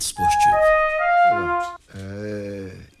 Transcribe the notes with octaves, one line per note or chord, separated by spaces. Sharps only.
G#5
D#5
F5
F4